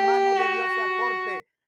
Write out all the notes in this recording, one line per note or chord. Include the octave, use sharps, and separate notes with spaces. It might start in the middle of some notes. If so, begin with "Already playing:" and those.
Already playing: G4
F#4